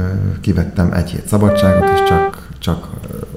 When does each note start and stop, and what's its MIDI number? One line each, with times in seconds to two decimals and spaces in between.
1.48 1.78 74
1.82 2.27 67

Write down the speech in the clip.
kivettem egy hét szabadságot, és csak, csak